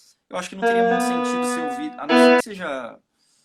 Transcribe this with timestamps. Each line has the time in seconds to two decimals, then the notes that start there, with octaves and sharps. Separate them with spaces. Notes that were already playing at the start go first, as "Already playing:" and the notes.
0.62 A#3
0.91 B3
2.09 B3 E4